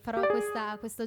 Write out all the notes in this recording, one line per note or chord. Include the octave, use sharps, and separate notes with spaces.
G4
D5
G#4